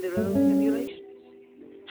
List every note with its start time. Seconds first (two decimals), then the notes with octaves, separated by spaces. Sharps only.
0.17 A3
0.26 G3
0.35 C#4